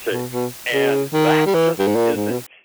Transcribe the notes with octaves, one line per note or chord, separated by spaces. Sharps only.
B2
B2
C#3
D#3
G3
E3
G2
G#2
A#2
G#2
B2